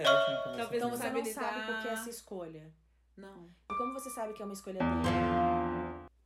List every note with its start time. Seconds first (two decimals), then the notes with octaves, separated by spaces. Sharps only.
0.05 C#5 D#5 E5 C#6 F6
3.70 D6
4.80 E2
5.04 D3 F3 C4